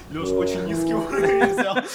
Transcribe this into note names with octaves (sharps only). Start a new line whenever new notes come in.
F#2
E3
G4